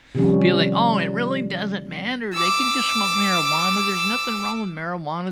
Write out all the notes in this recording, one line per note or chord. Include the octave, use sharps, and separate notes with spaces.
C3 D#3 F3 G3 C#4
D6 E6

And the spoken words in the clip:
People think, oh, it really doesn't matter. They can just smoke marijuana. There's nothing wrong with marijuana.